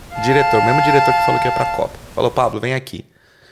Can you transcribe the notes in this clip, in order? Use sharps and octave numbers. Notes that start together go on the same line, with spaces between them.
F5 A5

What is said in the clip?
diretor, mesmo diretor que falou que ia pra Copa. Falou, Pablo, vem aqui.